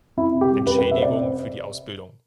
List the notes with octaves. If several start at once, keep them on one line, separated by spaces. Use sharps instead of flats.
F2 E4
C3
G4
G3
F2 B4
B4
F2
E5
C3 C5 D5